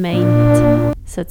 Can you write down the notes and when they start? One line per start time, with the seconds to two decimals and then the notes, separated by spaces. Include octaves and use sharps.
0.13 A#2 D4